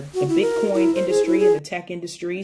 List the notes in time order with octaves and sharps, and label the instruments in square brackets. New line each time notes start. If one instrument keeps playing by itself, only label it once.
[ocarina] F#4
E4
A#4
E4
C5
G#4
E4
G#4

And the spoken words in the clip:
the the Bitcoin industry and the tech industry.